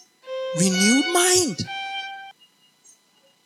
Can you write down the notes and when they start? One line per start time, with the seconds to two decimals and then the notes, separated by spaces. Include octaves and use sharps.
0.25 C5
0.72 F#5
1.67 G5